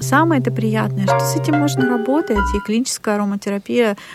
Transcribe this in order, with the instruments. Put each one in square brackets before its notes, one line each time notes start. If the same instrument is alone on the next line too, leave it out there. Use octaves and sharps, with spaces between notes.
[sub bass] C3
[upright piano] A#4 A#5 C6 [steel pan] C#5 F5 D6
[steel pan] F5
[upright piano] G4 G#4 F#6
[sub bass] B1 [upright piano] B5 F6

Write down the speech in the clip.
самое это приятное, что с этим можно работать, и клиническая ароматерапия